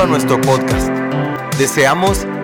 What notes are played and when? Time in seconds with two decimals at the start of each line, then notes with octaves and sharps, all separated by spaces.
0.03 C3
1.11 D3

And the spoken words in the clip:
a nuestro podcast. Deseamos